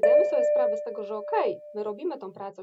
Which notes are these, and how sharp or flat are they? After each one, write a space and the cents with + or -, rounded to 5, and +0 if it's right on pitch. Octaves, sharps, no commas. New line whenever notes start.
D5 +20